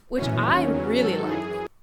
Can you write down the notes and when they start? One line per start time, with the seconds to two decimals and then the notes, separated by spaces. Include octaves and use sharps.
0.16 F#2 E3 C#4
0.45 D#2 D#3 F#3
0.72 E2 C#3 F#3
1.00 G#2 D#3 F#3 A4
1.29 F#2 E3 G#4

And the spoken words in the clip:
which mm-hmm. I really like.